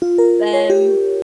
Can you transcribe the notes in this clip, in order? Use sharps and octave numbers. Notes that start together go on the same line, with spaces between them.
F4
A#4
C#5
G4